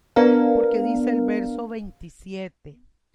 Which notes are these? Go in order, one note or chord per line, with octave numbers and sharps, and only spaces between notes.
B3 D4 A#4 F5